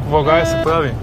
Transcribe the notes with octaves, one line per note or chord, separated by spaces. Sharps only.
E4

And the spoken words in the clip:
в България се прави